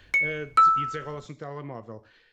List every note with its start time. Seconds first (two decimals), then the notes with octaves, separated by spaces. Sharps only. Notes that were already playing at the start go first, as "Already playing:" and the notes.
0.14 C#7
0.57 E6